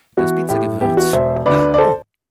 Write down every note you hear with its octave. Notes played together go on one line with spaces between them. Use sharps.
E3 B3 F#4
A2 G4
E3 B3 G4
F#4
E1 C5 E5
D2 D3 B4 D5
D5
A4 C5